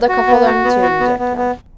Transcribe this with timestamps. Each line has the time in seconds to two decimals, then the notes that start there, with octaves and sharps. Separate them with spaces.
0.09 F#4
0.27 B3
0.46 F#4
0.64 B3
0.82 F#4
1.00 B3
1.19 B3
1.37 B3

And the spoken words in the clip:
da kafalarını çevirecekler.